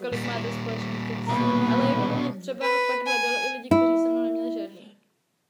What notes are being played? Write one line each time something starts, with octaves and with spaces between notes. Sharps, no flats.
A#2 G3
B1 B2 A#3 B4
B4
G#5
E4